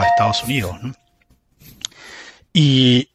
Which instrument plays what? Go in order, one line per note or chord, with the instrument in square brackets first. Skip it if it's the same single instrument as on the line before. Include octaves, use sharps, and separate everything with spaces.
[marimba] F5 A#5 A#6